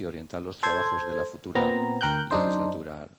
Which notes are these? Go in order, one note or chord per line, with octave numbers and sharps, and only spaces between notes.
A4 C5 G#6
A#2 B3 C4 A#5
D2 A#4 G5 F#6 G6
F#2 D4 D#4 C5